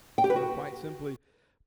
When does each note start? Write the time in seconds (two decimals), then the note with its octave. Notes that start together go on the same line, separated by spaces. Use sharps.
0.18 G5
0.24 G4
0.30 B4
0.36 F#4